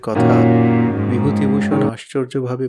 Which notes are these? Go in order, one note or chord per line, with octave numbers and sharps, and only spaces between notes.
F#2 A#2 D#3 A#3 C#4 F#4
G#2
D#3 G#3 C#4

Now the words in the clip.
কথা বিভূতিভূষণ আশ্চর্যভাবে